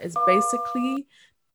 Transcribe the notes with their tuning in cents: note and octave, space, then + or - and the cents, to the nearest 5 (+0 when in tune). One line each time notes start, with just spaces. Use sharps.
B4 -30 F5 +0 D6 +30